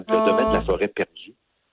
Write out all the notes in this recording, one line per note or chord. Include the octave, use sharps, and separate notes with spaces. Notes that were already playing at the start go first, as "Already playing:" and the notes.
A3
A1